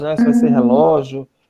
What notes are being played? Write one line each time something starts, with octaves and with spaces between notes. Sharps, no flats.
A#3 B3